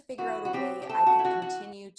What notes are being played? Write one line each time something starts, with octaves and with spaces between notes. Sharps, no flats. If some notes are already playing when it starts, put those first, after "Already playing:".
E3 F#4
F#4
C4 G4
G4
A3 A4
F#4
E4
E3 F#4
F#4